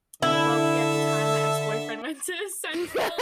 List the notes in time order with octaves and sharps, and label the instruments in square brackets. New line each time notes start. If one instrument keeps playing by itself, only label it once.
[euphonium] D3 [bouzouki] E4 [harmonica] A4 E5